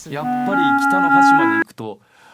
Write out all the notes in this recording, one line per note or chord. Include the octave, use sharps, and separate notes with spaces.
B3
C#4
C#4
C#4
E4